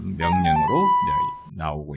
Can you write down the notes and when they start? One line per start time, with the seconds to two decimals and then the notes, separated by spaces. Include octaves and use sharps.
0.21 A#5
0.33 G#5
0.44 G5
0.56 A5
0.68 B5